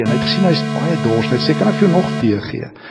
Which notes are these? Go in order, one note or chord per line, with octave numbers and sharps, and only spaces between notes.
D3 A3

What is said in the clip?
en hy het gesien hy's baie dors. Hy het sê kan ek vir jou nog tee gee?